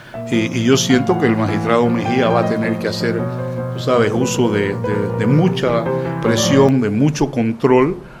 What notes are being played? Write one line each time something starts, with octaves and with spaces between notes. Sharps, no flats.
A#2 E5
F3
A#2
F3
A2 F5
E3 F#5
A2
E3
A#2
F3
A#2 G5
G5
F3
G5
A2 D#5
F3
A2
F3
B2 C#5
C5
B2 C5
A2 B4
F3 C5
B4
A2 A#4
B4
F3 A#4
B4
A#2 A#4
B4
F3 A#4
B4
A#2 A#4
B4
F3 A#4
C3
E3
C3 C5
E3
A2 C#5
D5
F3
C#5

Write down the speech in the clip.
Y, yo siento que el magistrado Mejía va a tener que hacer, tú sabes, uso de, de mucha presión, de mucho control